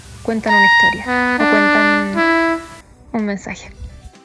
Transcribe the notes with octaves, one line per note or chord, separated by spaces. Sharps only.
A#5
B3
D4
E4